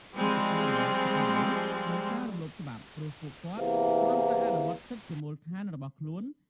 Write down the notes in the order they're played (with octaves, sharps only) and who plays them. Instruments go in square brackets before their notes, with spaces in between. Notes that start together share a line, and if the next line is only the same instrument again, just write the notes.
[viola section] F3 G3 G#3 C4
[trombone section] E2 C3 E3 A#3